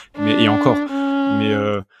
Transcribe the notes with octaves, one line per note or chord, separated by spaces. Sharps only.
D4
C#4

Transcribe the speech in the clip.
Mais et encore, mais euh,